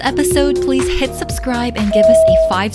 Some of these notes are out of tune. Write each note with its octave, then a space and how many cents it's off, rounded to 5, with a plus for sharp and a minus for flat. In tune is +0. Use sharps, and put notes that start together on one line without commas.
F#4 -40
F5 -40
E5 -35